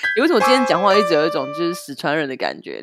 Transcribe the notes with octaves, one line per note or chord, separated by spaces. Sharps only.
G6 G#6 B6
C5 G#5 C#6 D6 E6
D5 D6